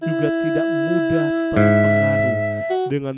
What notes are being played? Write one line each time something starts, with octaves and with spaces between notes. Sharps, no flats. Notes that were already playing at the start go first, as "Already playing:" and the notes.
E4
G#2 E5
F#4